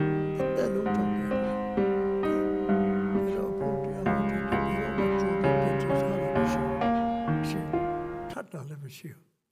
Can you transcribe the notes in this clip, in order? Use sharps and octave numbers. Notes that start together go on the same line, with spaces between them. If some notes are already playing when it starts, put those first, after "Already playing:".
Already playing: D#3 G3
C4
G#2
C4
G3
D#4
G2
G3
C#3
C#2
C#2
G3
C#3
C#4
D#2
A#3
D#3
F4